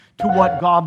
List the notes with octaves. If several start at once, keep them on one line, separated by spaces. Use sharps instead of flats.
F5
F#5
C#5 F5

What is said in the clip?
to what God